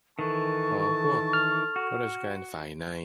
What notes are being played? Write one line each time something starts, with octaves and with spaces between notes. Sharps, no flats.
D#3 E3 A4 A5 C#6
F6
F#4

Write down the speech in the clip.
พอพวกข้าราชการฝ่ายใน